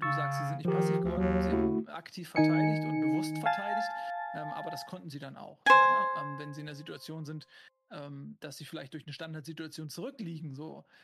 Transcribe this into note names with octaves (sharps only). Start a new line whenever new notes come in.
C#3 C#6 E6 A6
D#3 F3 G4
D2
D#2 F#3
A3 E4 F#4
D#3 D#4 G#5 C#7
F5 G#5 A5 A6
C5 G#5